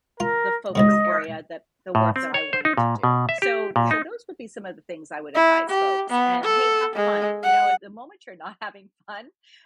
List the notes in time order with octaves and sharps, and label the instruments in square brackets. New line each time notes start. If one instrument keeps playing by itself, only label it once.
[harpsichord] F4 [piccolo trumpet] A#4
[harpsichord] C#2 G#2 C#3 [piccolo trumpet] D#5
[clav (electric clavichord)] A2
C4
C#5
C5
D#4
A#2
B2
E5
G4
A#2
D#4
[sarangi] E4
G4
B3
A4
G#3
F#5